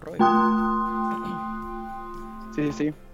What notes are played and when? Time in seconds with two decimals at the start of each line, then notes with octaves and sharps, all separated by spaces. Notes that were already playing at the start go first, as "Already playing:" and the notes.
0.19 A3 F4 G5 C6 D#6 F#6